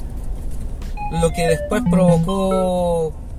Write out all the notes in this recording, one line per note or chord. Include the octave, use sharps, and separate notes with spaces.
G#5
F5
D5
B3
F3
E3
C6
A4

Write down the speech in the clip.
lo que después provocó